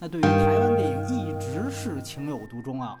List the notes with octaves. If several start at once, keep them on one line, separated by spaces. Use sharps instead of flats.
G2 D#3 F5 G5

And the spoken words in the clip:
那对于台湾电影一直是情有独钟啊。